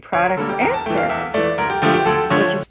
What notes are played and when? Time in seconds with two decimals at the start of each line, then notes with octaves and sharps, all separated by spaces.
0.13 D2 C#5
0.26 A#4
0.37 D3 G3 A#3 A4
0.49 G4
0.61 E2 A#4
0.74 A5
0.86 A3 G5
0.90 E3
0.97 F5
1.09 E2 E5
1.34 E3 A3 D5
1.58 D2 A#4
1.70 G4
1.82 D3 F3 A3 G4
1.94 G4
2.06 D2 A4
2.30 D3 F3 A3 C#5